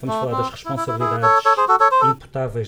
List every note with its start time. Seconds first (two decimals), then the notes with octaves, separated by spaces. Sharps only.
0.08 A3
0.32 C4
0.65 E4
0.77 E4
0.88 E4
1.00 E4 G#4
1.22 A4 C#5
1.45 A4 C#5
1.57 G#4 C5
1.68 F#4 A4
1.80 A4 C#5
1.91 C5
2.01 A4